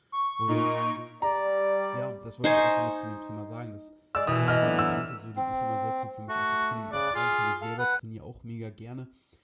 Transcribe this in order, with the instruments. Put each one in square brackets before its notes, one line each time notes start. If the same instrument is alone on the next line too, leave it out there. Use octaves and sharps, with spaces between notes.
[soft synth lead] C#6
[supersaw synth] A#2 D#4 D7
[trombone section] G3 [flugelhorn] D5 [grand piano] A#5
[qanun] D#4 C5 G#5 C#6
[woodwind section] G#3 D5 [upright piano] E6
[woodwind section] C2 B2 [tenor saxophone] E3 [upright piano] D#6
[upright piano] D#5 F6
[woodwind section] D3 F#3 B3
[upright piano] E6
[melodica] C4
[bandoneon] A3 [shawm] F#4
[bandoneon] C#3 F#6 [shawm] D5
[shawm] F4 [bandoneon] G#4
[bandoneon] A4 F5
[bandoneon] B4 [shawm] F#5